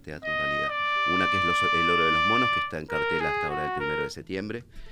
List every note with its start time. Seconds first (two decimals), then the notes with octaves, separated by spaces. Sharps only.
0.24 D#5
0.69 D5
2.90 A#4
3.20 G#4
3.49 F#4
3.79 A#4